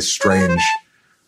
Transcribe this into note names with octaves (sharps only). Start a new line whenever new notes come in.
C#5
G#5
C#5
C5
A5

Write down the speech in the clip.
strange